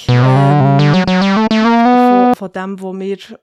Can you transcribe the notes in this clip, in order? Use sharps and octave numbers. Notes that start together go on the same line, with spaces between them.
B2
C3
C#3
D3
C3
C#3
D3
F#3
F#3
G3
A3
A3
A#3
B3